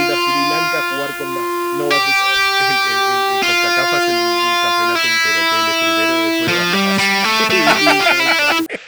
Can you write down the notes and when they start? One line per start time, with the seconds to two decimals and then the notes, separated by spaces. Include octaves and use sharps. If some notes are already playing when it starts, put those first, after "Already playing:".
Already playing: F4
1.91 G4
3.43 F4
4.95 E4
6.48 F3
6.73 G3
6.99 G3
7.25 A3
7.50 A3
7.75 G4
8.00 F4
8.19 E4
8.39 D4
8.50 E4